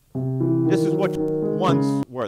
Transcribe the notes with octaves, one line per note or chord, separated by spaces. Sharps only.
C3
E3
D#3
F#3
D#3
G#3
C#3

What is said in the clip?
This is what once were.